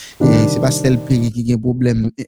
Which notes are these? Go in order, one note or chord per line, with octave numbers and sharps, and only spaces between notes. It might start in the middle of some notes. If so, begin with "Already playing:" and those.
C3 D#3 G3 D4